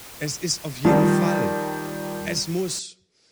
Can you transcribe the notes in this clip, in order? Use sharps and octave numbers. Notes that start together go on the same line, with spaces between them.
D#3 F3 G3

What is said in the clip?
es ist auf jeden Fall, es muss,